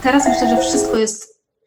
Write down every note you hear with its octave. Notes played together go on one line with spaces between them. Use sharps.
G5
E4 E5 F#5
E4
C5
G#4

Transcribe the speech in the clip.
Teraz myślę, że wszystko jest